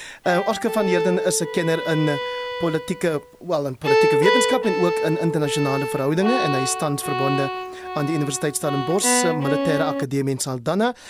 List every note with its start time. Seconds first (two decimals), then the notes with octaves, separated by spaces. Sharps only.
0.25 G4
0.65 A4
1.45 B4
3.84 A4
4.24 B4
4.64 A4
5.43 A4
6.23 F#4
7.03 F#4
7.83 F#4
8.63 F#4
9.03 B3
9.42 C#4